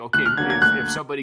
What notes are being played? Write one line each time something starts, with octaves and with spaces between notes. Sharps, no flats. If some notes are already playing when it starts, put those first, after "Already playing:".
D2 F#6
F6
D3 F#3 A#3 G#6
G#6
D2 F#6